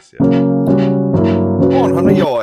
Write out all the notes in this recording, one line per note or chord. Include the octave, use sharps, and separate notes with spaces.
C#3 F#3 A#3 C#4
C#3 G3 C#4 F#4
G2 F#3 A#3 E4
C#3 F#3 C#4 F#4 B4
D3 G3 C#4 F#4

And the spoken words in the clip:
siellä. Onhan ne joo,